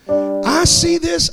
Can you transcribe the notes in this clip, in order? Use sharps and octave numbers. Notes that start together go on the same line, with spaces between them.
G3 D4
F3